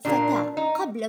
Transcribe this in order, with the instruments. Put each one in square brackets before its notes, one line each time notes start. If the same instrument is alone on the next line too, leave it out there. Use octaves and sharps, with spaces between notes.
[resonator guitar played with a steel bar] A#2 G3 A#3 D4
D#4